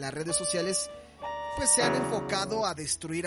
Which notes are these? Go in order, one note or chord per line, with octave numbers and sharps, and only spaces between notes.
D5
D5 A#5
E2 C#3 F#3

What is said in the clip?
las redes sociales pues se han enfocado a destruir